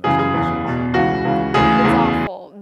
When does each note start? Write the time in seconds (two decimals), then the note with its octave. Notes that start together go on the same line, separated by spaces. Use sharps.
0.04 F#2 C#3 E3 G#4
0.19 G#4
0.34 E2 C#3 E3
0.64 E2 B2
0.94 C#2 C#3 E3 F#4
1.25 C#2 C#3 E3
1.54 D2 C#3 E3 G#4
1.84 E2 C#3 E3